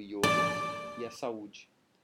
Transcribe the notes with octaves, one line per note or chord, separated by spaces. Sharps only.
D5